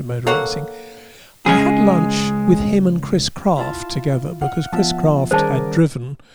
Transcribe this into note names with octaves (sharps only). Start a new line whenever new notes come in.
A#3 A4 C#5 F#5
C#2 G#3 C#4 G#4 G#5
E4 F4 A5
F5 F#5
F3 B3 F4 E5 A5
D#3 G3 C#4 G#4 A#4 C5 D5 A5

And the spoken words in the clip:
in motor racing. I had lunch with him and Chris Craft together because Chris Craft had driven